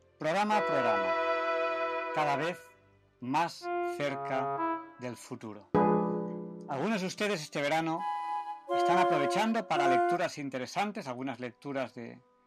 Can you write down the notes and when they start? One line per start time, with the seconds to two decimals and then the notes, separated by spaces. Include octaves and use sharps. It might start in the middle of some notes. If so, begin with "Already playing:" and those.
0.51 E4 F#4 B4 E5
3.62 F4
4.04 C#3
4.31 C#3
4.58 E4
5.75 F3 G#3 D4 G#4 B4
7.97 G#5 B5
8.67 F4 C#5 C6
9.73 F4 F#6